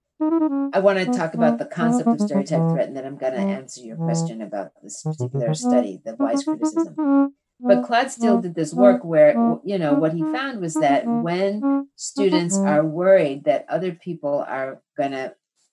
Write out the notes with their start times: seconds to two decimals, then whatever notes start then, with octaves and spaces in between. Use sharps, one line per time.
0.21 D#4
0.31 E4
0.40 D#4
0.49 C#4
1.07 B3
1.35 A#3
1.80 A#3
1.92 B3
2.06 A#3
2.20 G#3
2.34 G3
2.48 E3
3.35 G3
3.91 E3
5.05 D#3
5.20 B2
5.34 C#3
5.48 D#3
5.62 B3
6.20 C#4
6.33 C#4
6.47 D#4
6.62 D#4
6.77 E4
6.98 D#4
7.05 C#4
7.62 B3
8.19 A#3
8.76 B3
9.33 A#3
9.90 C#4
10.18 D#4
10.75 D#4
10.89 C#4
11.03 A#3
11.60 C#4
12.17 C#4
12.32 D#4
12.46 G3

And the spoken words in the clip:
I want to talk about the concept of stereotype threat, and then I'm going to answer your question about this particular study, the wise criticism. But Claude Steele did this work where, you know, what he found was that when students are worried that other people are going to